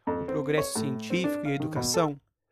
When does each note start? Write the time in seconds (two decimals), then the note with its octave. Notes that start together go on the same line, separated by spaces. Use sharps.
0.07 F2
0.28 C4
0.58 C#5
0.75 A2
1.10 C4
1.24 D4
1.45 F5
1.60 D#3
1.76 B2
1.94 A4